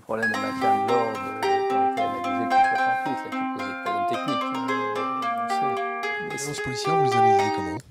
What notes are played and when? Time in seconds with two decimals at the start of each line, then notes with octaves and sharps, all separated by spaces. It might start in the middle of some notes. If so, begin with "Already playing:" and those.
0.23 G#5
0.34 C4 A#5
0.61 G4
0.88 C4 A#5
1.15 C4
1.43 G4 A#5
1.70 C4
1.97 F4
2.24 C4
2.50 C4 G5
2.64 G#5
2.75 C4 G5
3.06 D#4
3.32 C4
3.59 C4 F5
3.86 F4
4.13 C4 D#5
4.28 D5
4.41 C4
4.55 A#4
4.68 G#4 C5
4.95 C4 D5
5.22 A#3
5.50 G4
5.77 A#3
6.03 G#4
6.30 G#4
6.58 G#4
6.85 G4
7.12 G4
7.39 D#4 A#5